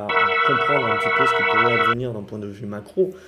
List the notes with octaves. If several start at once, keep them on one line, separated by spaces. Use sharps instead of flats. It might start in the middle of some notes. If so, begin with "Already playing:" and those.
A#4 E5 F#5 B5 C#6 E6